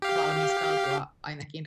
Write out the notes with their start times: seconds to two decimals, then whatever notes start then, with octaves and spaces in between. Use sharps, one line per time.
0.02 G4 F5